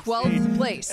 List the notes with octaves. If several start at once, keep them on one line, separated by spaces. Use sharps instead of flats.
F3 G#3 A#3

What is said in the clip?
12th place.